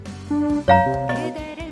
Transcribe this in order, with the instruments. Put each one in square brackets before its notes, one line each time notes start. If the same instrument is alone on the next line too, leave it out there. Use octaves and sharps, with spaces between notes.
[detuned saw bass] D4
[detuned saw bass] F#2 [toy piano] C#5 F5 A#5
[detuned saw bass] C3
[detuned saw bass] B2 [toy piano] D#5